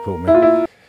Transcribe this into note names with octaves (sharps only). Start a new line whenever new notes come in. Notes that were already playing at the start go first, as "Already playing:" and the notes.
Already playing: A#4
E4
F4
E4